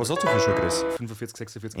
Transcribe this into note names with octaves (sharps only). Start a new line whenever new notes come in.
C#5
E3 B4 E5
C#2
E3